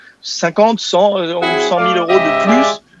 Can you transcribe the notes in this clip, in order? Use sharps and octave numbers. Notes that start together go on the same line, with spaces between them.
F#3 C4 E4 F#4 G#4
A3 D5 F5
G#2 C#3 G4 D#5 E5
G#3 F4 G4 G#4 D5 E5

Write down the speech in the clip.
50, 100 euh, ou 100 000 euros de plus